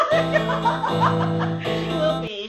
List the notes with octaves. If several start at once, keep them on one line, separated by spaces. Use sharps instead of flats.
C2 C3 E3 C4
A3
C4
A1 G2 E3 C4
C2 C3 E3 A3
C4
C4